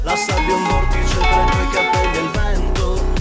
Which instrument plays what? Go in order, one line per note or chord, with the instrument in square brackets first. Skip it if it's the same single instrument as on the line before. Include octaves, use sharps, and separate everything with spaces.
[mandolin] G#4
D#4 C#5
G#4
C#4
F#4 A4
C#4
F#4 A4
C#4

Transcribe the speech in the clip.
La sabbia è un vortice tra i tuoi capelli e il vento.